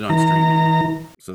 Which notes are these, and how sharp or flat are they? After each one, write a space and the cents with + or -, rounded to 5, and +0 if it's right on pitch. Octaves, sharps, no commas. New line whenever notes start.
E3 -40 A#5 -20